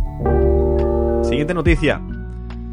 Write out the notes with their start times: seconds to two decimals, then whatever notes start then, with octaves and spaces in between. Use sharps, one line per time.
0.21 C#2 A#2 G4